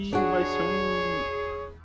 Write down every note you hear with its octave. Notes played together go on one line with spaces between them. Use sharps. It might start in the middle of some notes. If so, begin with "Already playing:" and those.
D4 F#4 G#4 C#5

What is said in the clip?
que vai ser um.